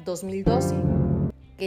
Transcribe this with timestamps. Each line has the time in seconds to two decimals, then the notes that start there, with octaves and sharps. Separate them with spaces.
0.46 F#2 D3 F3 G3
0.82 F1 D2 C#3